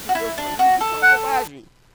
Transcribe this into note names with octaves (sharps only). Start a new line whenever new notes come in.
F#4
E4
D4
F#4
A4
F#5